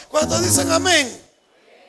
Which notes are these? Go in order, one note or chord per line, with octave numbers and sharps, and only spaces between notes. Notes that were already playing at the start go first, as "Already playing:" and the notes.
E2
A2
G#2
F#2